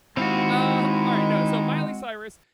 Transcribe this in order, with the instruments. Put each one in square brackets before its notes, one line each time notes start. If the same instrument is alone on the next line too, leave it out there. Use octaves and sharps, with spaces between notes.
[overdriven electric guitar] D#3 F5 [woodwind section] G#3 [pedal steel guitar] C4 F#4 [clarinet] E4